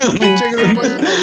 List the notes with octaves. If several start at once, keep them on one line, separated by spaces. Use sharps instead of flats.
F#5 G#5 B5
A#3 B3 D#4 A#4
F#3 B3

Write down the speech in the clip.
grupo- Pinche grupo, en- el,